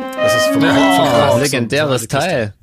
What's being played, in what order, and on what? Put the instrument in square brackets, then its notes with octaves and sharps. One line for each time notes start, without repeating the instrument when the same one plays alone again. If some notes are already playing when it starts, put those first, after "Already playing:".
Already playing: [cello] C4
[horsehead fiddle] D#5
[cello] C#4
[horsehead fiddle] E5
[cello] C4 [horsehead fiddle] D5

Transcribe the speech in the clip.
Das ist von, oh, von Quarks legendäres Teil.